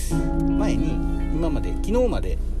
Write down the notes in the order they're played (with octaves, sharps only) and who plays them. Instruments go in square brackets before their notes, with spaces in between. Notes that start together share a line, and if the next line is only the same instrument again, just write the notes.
[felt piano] E3 C#4